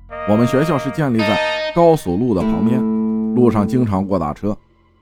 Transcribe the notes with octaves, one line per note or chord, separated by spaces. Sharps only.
A#3 D#5
A#3 D#4 D#5 A5
A2 A3 E4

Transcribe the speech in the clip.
我们学校是建立在高速路的旁边，路上经常过大车，